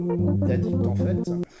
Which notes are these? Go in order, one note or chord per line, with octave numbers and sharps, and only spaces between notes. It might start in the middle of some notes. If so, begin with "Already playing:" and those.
Already playing: F3
A#4
G2
D4
D4
F3 C4
A3
G2 C4
A#3
F3 C4
A#3
F3